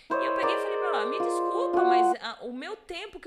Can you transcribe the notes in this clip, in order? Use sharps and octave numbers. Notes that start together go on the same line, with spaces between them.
E4 C5 C#5 D#5
G#4 A#4 D5 D#5
F4
F4 F#4